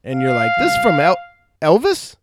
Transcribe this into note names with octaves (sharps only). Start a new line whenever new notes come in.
F5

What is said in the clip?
And you're like this is from El- Elvis?